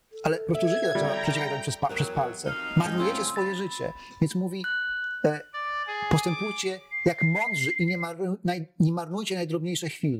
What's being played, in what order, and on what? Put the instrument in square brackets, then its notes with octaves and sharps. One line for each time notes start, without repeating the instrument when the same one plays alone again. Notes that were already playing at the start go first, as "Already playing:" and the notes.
[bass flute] A4
[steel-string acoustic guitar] E5 [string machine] G#6
[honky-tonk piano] G3 [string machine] G5 A#5
[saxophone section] E2 F#3 [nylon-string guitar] G4 A#4 C#5
[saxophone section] F2 F#3 D#4 [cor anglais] F5
[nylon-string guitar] G#3 G5
[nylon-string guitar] D2 C#4 F4 [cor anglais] C4
[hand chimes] B5 A6
F#6
[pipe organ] D5
G#4
D6
[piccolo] C7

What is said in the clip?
ale po prostu życie zaczyna przeciekać wam przez, przez palce. Marnujecie swoje życie. Więc mówi, e, postępujcie jak mądrzy i nie, marnu, naj, nie marnujcie najdrobniejszych chwil.